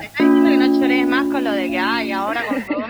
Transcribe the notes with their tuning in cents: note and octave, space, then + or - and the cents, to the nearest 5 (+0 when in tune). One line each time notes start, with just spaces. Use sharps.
A#3 -30 D4 -45 F4 +35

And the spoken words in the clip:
te está diciendo que no llores más con lo de que, ay, ahora cuando vos